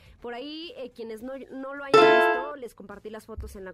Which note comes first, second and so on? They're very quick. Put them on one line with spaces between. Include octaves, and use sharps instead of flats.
A4 F4 E4